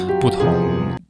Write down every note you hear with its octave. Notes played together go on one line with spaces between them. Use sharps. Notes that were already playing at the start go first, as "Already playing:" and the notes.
Already playing: G1 F#2 D#3 F#3 F4 F#4
G4
E2 C3 F3 G#4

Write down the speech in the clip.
不同。